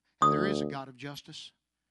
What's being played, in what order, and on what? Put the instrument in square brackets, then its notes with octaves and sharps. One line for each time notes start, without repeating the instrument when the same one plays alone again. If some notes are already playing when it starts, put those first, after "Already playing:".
[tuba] D2 [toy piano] D#6